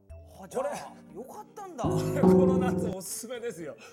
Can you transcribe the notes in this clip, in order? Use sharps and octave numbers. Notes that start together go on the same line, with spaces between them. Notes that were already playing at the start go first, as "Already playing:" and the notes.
G#1 E3 F#4
E2 G#2 F3 F#3